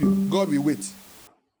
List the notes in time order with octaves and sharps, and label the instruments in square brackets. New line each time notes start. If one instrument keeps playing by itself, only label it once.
[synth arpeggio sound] G3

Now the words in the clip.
you, God will wait.